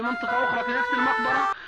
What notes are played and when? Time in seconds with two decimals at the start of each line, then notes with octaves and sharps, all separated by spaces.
0.04 F5
0.28 B4
0.51 B4
0.75 B4
0.99 A4
1.31 G4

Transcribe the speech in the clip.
منطقة أخرى في نفس المقبرة